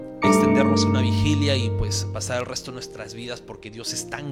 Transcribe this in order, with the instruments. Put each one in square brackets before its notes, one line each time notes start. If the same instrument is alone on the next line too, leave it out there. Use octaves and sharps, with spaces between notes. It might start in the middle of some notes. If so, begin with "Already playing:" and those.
[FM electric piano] G2 A3 A#5 D6 C#7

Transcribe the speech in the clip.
extendernos una vigilia y pues pasar el resto de nuestras vidas porque Dios es tan